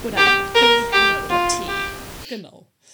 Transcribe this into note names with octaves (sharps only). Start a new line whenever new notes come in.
G4
A#4
G4
F4
G4